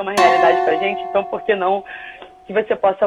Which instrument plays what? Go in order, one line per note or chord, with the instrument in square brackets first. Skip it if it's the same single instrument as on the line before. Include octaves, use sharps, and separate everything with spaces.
[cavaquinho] F4 F#4 C5 A5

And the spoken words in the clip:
uma realidade para a gente. Então, por que não que você possa